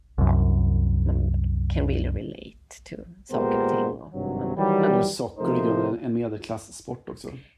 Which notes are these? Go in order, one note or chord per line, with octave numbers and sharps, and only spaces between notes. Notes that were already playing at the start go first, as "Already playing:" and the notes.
C2 F#2
A#2 G#3 B3 G4 A#4 C5
G#1 G2 C3 F#3
D#3 E3 F#3 G3
C3 F3 A3 D#4 A#4 C5